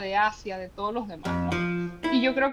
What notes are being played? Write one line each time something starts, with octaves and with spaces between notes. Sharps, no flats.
F2
F3
E4